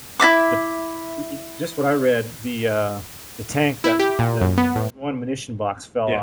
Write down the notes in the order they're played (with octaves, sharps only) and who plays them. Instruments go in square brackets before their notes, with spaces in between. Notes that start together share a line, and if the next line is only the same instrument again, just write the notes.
[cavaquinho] E4 D#5 E5 D6
[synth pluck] E4
G4
A#2
F#2
B3
A2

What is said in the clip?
the just what I read, the uh, the tank that that one munition box fell Yeah.